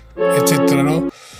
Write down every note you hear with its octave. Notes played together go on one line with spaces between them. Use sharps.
F3 C#4 A4 C#5